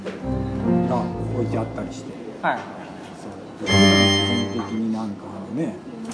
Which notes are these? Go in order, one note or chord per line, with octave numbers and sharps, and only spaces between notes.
C2 G#2 G3 C4
C3 F3 A#3
A1
G2 C6